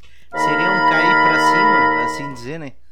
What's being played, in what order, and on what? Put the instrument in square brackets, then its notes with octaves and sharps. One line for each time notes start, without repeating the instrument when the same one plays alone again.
[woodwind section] D#2 D#3 A4 F5 A#5 B5